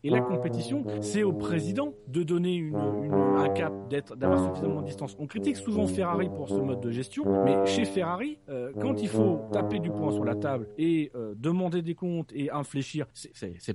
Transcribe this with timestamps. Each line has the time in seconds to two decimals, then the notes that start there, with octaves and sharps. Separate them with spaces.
0.09 B2
0.47 A#2
0.84 G#2
1.22 G#2
2.72 G#2
3.11 G2
4.23 F#2
4.61 G2
5.36 G2
5.73 F#2
6.11 G2
6.49 G2
7.24 G2
8.75 G#2
9.12 A2
9.50 G#2
9.87 G#2